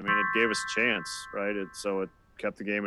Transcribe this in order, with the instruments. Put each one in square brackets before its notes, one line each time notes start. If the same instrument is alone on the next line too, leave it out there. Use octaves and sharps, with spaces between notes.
[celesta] C6 C#6 E6 G6 A6 B6